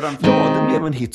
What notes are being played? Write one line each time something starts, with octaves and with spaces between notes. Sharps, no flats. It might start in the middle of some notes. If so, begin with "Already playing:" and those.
D#3 G#3 C4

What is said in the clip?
Den filmen. ja, den blev en hit.